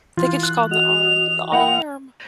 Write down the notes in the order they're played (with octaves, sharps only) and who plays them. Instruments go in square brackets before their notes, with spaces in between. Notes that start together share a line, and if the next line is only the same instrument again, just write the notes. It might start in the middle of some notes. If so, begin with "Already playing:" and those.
[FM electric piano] E3 [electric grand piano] F4
[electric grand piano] F#6
[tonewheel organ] F#4 D#5 [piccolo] F7
[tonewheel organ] A#3 [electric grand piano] D#5 F#5 G5 [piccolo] F7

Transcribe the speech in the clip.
They could just call him the arm. The arm.